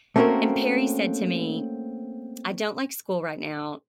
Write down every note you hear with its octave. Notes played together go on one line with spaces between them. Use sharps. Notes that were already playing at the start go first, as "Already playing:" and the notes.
A3 A#3 C4 C#4 F#4 A#4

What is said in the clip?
And Perry said to me, I don't like school right now.